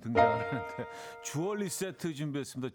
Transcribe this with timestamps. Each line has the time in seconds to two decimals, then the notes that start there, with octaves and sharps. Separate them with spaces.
0.15 A#4 D#5 F5 A#5